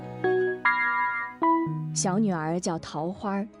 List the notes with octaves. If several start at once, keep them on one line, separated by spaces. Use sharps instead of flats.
F#4 G#6
B5 D6 F6 G#6 A#6 C7
E4 B5
D#3